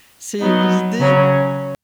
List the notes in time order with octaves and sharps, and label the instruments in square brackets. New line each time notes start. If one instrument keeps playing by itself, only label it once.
[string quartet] F#3 B3 D#4
C#3 F#3 C#4